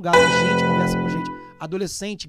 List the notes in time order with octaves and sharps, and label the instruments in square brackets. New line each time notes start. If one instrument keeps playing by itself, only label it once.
[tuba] F1 [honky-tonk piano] B4